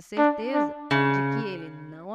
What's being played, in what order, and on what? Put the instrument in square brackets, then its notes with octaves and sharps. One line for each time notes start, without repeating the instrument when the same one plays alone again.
[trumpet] D4
D4
[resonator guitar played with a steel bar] C#3